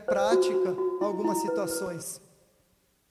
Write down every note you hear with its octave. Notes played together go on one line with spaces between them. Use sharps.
C5
F#4
F#4
F#4
E4
E4
B4
B4